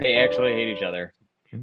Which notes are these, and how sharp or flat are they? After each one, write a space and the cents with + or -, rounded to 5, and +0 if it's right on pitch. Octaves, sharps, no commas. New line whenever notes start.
D4 +0 B4 +30 D5 +0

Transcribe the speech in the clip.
They actually hate each other.